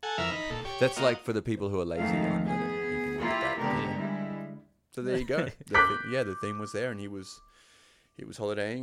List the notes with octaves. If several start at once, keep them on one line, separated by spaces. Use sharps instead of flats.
A4 F#5 G#5
F2 E3 A#4 E5 F6
D#4 B5
A#2 A4
G4 C#5
A#3 F4 F#4 D#5
F2 G#2 D#3 G#3 A3 F5
B3 G#4
A#3 E4 F4 G4
D3 G#3 B3 G4 A#4
G3 G#3 E4
D6 F#6 G6 B6